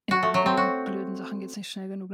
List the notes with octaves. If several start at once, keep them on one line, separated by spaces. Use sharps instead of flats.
F#4
A3
F#3
C4
F#4